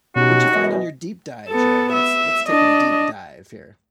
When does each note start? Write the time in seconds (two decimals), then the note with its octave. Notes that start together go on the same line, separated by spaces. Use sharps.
0.16 B2 C#4 D#4 F#4 G4
0.53 F#2 B2 E3 D#5 A#6
1.49 B3 A4
1.93 E5
2.49 D4 D#5